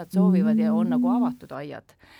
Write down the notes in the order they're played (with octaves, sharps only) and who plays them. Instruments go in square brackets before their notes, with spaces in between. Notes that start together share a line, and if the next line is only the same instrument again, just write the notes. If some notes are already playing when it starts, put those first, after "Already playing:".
[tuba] F#3
A3
B3